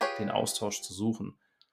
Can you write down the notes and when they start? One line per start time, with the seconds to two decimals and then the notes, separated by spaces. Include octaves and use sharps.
0.01 F4 G4 G#4 B4 C#5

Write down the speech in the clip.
den Austausch zu suchen.